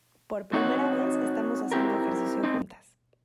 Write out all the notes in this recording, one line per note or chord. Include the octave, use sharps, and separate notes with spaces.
C4 D#4 F#4 C#5 F5 F#5
C4 E4 G4 A#4
C4 D#4